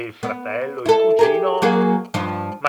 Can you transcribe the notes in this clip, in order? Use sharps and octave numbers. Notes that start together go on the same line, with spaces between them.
B3
E4 A4
G4 G#4 A#4
F#3 A#3 G#4
G2 F3